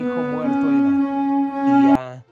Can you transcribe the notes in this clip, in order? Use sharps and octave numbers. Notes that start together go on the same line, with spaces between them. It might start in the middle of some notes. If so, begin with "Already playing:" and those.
Already playing: B3
C#4
C#4
C#4